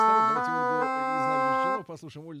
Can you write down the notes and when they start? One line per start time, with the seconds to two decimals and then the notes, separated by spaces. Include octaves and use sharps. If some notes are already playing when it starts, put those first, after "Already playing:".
Already playing: A3 A4
0.35 B3 B4
0.80 C4 C5